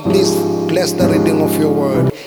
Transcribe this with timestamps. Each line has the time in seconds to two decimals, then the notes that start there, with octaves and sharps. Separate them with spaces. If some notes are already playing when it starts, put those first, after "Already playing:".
0.05 G#2 F3 G#3 C#4 G4
0.99 G#2 F3 G#3 C#4 G4
1.94 C3 E3 G3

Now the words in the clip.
please bless the reading of your word.